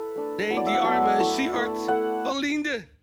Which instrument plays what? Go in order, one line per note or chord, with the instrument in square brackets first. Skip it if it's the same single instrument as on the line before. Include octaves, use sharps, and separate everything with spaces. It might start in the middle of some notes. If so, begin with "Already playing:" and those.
Already playing: [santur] E4 A4 B4
A3 D4
F#3 B3 E4
D5
E5
F#5
F#3 B3 E4 A5
A3 E4
A3 E4
A3 E4 F#5